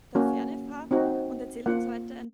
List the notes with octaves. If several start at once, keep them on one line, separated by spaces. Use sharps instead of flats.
A#3 C#4 F#4
C4 D#4 F#4
A#3 F4 F#5